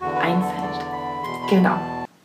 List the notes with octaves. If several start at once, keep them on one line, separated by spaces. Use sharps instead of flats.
E2 D3 F#4
B4
A4
A4
D5
B5
E2 B2 C6
B5
A5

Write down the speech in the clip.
einfällt. Genau.